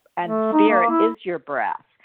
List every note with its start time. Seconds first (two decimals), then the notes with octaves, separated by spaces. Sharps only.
0.23 A3
0.52 D#4
0.69 A#3
0.90 E4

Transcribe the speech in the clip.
and spirit is your breath.